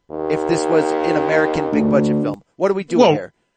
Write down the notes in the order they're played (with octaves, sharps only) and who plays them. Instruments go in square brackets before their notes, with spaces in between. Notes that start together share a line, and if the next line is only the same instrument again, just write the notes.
[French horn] D#2
[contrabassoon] D2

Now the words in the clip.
If this was an American big budget film, what are we doing Well, here?